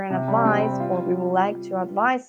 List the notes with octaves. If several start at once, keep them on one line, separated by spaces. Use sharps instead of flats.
C3
G3
C4
G3
F4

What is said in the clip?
an advice or we would like to advise